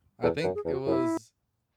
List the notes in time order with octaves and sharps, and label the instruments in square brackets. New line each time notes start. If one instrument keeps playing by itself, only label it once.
[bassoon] E2 [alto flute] A4
[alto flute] B4
[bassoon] F#2
[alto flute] G#4
[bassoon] E2
[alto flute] F#4
[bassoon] F#2 [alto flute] E4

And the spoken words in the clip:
I think it was